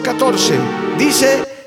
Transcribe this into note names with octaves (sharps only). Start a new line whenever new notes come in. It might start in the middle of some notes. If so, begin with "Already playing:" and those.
Already playing: D#3 A3 A#4
D#4 A4
G3 F#4
A#3 G4
D#3
F#4
D#4
D#2
C4